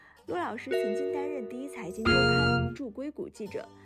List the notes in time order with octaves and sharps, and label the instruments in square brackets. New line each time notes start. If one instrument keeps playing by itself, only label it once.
[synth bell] F#4 A#4 E5
[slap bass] F1 E2 [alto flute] A#3 [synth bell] F4 G#4 [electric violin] F6